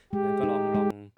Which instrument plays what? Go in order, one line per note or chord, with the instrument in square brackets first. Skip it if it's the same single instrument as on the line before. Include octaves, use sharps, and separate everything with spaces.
[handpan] G#3 [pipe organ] G4
[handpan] D#4
G#3